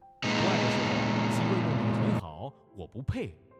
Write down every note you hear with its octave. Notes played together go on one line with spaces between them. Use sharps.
A#2 G#3 B3 D#4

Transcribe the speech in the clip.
不爱的时候习惯用“你很好，我不配”